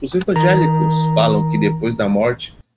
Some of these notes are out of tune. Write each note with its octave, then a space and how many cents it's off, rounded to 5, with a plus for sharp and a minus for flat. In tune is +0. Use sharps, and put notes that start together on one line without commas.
D#3 +45 A#4 +0 A#5 +0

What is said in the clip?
Os evangélicos falam que depois da morte